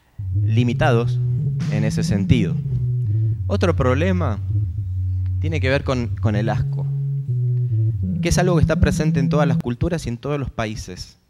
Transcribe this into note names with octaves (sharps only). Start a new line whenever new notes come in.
F#2
G#2
A2
B2
C#3
B2
D3
C#3
E3
D3
E3
F#3
E3
C#3
C#3
B2
G#2
A2
G#2
F#2
F#2
G#2
E2
F#2
F#2
E2
E2
F#2
F#2
G#2
B2
C#3
B2
A2
F#2
F#3
E3
D3
D3
E3
F#3
E3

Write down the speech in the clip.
limitados en ese sentido. Otro problema tiene que ver con, con el asco, que es algo que está presente en todas las culturas y en todos los países.